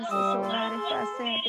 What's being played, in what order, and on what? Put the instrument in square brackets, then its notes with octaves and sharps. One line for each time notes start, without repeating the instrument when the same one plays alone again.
[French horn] G3 [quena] D#6 [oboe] E6
[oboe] A4 [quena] C6
[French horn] G#4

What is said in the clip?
esos hogares, paseate